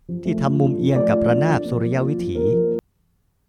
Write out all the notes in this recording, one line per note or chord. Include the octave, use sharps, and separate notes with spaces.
F3
A3
F4
D4
F3
A3 D5
F4
D4
F3
A#3
F3
F4
F3
A#3 A#4
F3